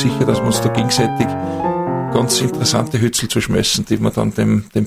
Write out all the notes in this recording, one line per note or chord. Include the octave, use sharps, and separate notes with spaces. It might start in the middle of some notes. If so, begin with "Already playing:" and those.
Already playing: C#3
A3
G3 C5
A#2 C#5
B3 G5
C#3 G5
F#2
E3
G#5
F3 A5
C3
A#3
F#3
D#3